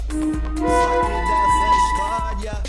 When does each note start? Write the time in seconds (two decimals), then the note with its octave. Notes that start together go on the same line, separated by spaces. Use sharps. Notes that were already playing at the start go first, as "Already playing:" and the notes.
0.10 D#4
0.59 F4 B4
1.06 A5 B5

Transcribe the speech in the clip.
Só que dessa história